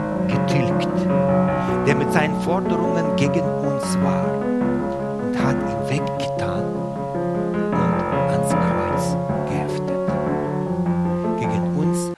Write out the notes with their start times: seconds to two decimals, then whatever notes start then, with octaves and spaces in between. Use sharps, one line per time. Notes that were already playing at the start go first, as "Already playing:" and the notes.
Already playing: G#1
0.12 F#2
0.31 C#3
0.50 F3
0.70 G#1
0.90 F#2
1.09 C#3
1.29 B1
1.48 B1
1.68 B2
1.87 A3
2.06 B1
2.26 B1
2.46 B2
2.65 A3
2.84 C#4
3.05 F#2
3.24 C#3
3.44 G#3
3.64 C#4
3.83 F#2
4.01 C#3
4.22 G#3
4.41 B3
4.61 C#2
4.80 C#3
4.99 G#3
5.19 B3
5.39 C#2
5.58 C#3
5.78 G#3
5.98 C#3
6.17 C#3
6.37 F3
6.55 G#3
6.75 C#3
6.96 C#3
7.15 F3
7.35 G#3
7.54 G#3
7.73 F1
7.92 F2
8.12 C#3
8.31 G#3
8.51 F1
8.71 F2
8.90 C#3
9.09 C#4
9.29 D2
9.49 D3
9.69 F#3
9.88 C#4
10.08 D2
10.26 D3
10.46 F#3
10.66 F2
10.86 F2
11.05 F3
11.24 A3
11.44 F2
11.63 F2
11.83 F3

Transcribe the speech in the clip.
getilgt, der mit seinen Forderungen gegen uns war und hat ihn weggetan und ans Kreuz geheftet. Gegen uns